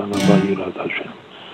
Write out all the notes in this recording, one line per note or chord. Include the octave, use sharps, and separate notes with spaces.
D#3 F#3 C#4 D4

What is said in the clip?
ענווה יראת השם.